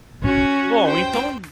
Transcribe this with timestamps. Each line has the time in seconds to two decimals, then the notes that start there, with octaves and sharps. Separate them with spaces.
0.23 C#4 F#4
0.85 C5 G5